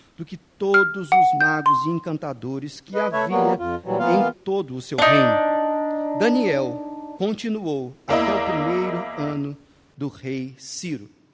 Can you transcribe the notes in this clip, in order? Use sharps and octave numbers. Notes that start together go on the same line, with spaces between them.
F6
F#5
G6
C6
B4 D#5
A3 B4 C#5 E5
F#3 G3 A#3 B3 F#4
F2 F4
A#2 E3 F#3 G3
E3 A#3 B3 F4 F5
D4 D#4
E2 A#3 E4 D#5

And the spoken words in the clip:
do que todos os magos e encantadores que havia em todo o seu reino. Daniel, continuou até o primeiro ano do rei Ciro.